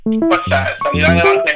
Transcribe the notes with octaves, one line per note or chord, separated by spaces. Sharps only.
A3
E4
D#6
F#2
G6
C#6
F2
F2
G4
E5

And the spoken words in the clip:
pues salir adelante es